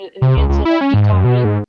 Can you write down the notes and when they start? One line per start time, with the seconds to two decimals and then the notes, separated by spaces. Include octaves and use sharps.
0.22 C3
0.37 C#2
0.49 C#2
0.65 E4
0.81 C#4
0.94 G#2
1.12 F#2
1.25 B2
1.45 G#2